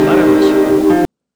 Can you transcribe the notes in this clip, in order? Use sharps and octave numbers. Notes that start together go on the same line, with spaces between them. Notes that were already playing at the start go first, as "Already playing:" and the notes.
Already playing: C3 D#3 G#3 D4 D#4 G4
F3